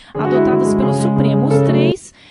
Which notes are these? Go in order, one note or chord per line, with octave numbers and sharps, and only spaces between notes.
D3 G#4
F#4
G#3 E4
D3 F#4
G#3
C#3 G#4
G#3
C#3
G#3
C#3 A4
F#3 A3